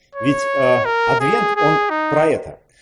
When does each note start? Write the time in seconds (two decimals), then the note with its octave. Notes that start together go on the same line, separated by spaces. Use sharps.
0.15 C#5
0.85 A#4
1.20 G#4
1.56 G#4
1.90 D#4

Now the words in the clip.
Ведь э, Адвент, он про это.